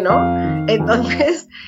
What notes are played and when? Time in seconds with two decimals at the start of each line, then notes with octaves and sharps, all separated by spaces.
0.09 F2 F5
0.44 D#3
0.80 F2